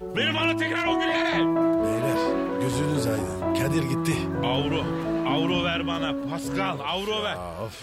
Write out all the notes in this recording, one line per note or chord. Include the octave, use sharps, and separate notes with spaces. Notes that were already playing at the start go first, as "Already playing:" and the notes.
Already playing: F#3 A4
A2
E4
E4
E4 F#4 F#5
E4 E5
E3 E4 E5
E4 E5
A3
E4
B4
F#3 C#4 C#5
C#4 B4
F#2 B4
C#4 A4
F#2
F#2 E4 E5
E3
E3
F#2
F#1 B4
C#4 A4
E3 B4
A3 E4 E5
C#3
E2
C#4 C#5
C#4
C#4
C#3 B4